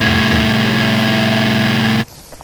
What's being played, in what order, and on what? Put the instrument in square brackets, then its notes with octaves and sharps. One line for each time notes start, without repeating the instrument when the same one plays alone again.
[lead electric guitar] C2 A2